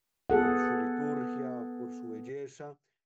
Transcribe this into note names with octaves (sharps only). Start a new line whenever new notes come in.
B3 G#4 A4 F#5